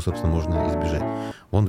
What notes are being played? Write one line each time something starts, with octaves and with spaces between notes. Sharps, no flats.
A#2 D4
D#4
F#3 A3
D4
A2 C#4